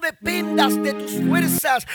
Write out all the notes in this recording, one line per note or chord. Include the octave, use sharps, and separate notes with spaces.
G#3 D#4 G#4 D#5
C3 F3 G#3 C4 F4